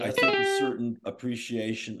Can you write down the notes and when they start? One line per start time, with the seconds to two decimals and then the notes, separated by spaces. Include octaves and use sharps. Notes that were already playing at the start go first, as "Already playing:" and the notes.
0.18 B4
0.23 E5
0.28 G#4
0.33 G4